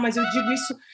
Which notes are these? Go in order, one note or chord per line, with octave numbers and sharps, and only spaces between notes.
E5
F#5
E5
F#5